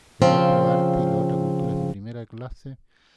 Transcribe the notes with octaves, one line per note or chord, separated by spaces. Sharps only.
C#3 F3 C4